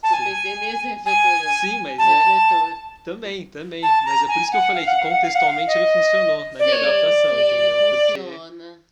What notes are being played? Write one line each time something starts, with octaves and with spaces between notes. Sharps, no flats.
A5
G#5
G#5
A5
A5
A#5
G#5
F#5
F5
F#5
F5
F#5
F5
F#5
F5
D#5
D5
C#5
D5